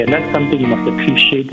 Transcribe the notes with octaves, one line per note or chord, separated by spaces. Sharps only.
G#2 D3 F4
F#3 A#3 D#4 F#4